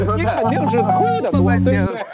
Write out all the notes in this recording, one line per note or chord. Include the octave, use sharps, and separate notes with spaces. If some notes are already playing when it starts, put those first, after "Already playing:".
Already playing: A1 G2 F#3
E5
A2 E3 G3 B3 F#5
G5
A5
G5
F#5
G1 G2 F#3 C#4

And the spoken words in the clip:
你肯定是推的多， 不对不对？